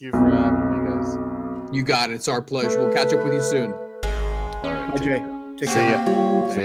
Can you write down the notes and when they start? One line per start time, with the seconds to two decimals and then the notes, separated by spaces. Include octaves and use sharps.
0.13 B1 F2
2.62 A3 B4
4.03 G#1 G#3
4.64 C#4
5.67 A#3 C4 F#4 G4
6.06 G3 F4 C#5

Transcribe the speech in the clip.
you for having me, guys. You got it. It's our pleasure. We'll catch up with you soon. All right. Bye, take Jay. care. Take See care. ya. See